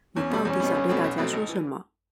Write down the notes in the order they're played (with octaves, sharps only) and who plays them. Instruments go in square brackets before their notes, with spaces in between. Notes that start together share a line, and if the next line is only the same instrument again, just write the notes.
[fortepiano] E2 [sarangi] C#4
[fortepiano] B2 G3
[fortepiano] E2 [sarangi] C#4
[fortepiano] B2 G3
B1
B2 F#3 A3 C4
B1
B2 F#3 A3 C4
G#1
E3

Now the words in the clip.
你到底想对大家说什么？